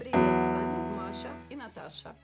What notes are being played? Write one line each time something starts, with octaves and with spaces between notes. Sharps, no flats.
E2 F#3